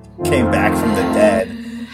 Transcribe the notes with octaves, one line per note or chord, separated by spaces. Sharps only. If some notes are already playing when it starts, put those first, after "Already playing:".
F2 D#3 A3 C4 F4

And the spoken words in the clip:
came back from the dead